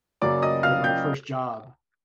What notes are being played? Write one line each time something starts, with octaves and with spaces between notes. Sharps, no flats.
F#2 C#3 F#3 A#3 D5 D6
D#5 D#6
F5 F6
G5 G6